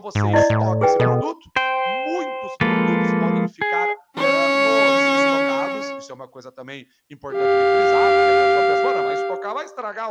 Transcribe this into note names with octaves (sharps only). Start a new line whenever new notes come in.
G#2
E4 D5 D#5
A2
G#4 B4 G5
B2 A4 D#5
C5 G5
F3 G#3 A#3 A4 B4
G#4
C#4 C#5
G4 F5